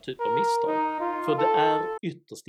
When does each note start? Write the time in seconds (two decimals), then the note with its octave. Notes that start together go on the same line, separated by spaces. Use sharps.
0.19 A#4
0.67 D#4
1.00 F4
1.38 A4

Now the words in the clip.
typ av misstag. För det är ytterst